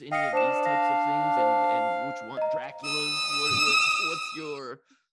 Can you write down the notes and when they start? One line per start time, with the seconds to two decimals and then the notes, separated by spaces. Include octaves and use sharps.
0.12 D#5 F5 G5 C#7
0.33 D4 C5 D5 E7
0.65 F5 A#6
1.37 C5
2.37 D#5 A#5
2.85 D#6 E6